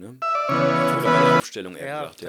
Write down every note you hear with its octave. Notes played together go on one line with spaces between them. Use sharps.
E5
D5
C#3 E3 B3 C#5
C#3 E3 B3 B4